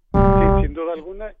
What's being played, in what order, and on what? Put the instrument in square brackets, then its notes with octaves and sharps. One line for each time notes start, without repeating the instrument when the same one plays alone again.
[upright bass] D1 B1 [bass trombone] G3